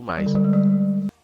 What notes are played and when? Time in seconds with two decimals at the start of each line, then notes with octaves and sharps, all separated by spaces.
0.17 G3
0.26 D3
0.35 G3
0.44 G#3
0.53 G3